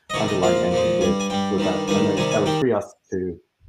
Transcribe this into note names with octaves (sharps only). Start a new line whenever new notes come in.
D#5
C3 D#3 G3 C#5
D#5
A#2 F3 G#3 F5
A#2 F3 G#3
G2 G3 G#5
G#5
G2 G3 G5
G2 D#3 G3
G2 D#3 G3 G#5
C3 D#3 G3 G#5
G#5
D#3 G3 G5